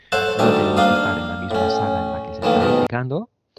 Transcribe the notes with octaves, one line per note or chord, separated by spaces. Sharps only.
A4 C5 C#5 E5 F#5 A5
D2 D#3 G3 E5 A5
A#3 D4 F5 D#6
A2 C#4
A2 D#3 E3 A#3
G#2 B2 D#3